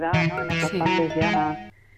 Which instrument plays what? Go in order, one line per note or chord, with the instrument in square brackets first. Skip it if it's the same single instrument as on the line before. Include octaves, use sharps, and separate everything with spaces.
[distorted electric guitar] E3 [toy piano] D#5
[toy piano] B4
[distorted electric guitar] E3
[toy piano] B4
[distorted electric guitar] F#3 [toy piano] E4
[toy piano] D#5
[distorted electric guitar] G#3
[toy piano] F#5